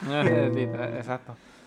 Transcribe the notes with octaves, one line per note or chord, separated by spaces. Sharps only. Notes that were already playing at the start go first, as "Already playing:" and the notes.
A#2 E4 B4 A#6